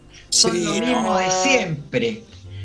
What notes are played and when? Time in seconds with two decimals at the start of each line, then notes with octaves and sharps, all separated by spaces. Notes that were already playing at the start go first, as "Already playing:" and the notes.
0.31 B2
0.67 E3
1.02 F#3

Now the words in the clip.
son Sí, lo mismo no. de siempre.